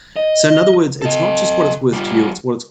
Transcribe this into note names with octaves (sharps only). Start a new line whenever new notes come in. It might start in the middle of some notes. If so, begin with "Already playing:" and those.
D#5
A4 D#5
G3 F4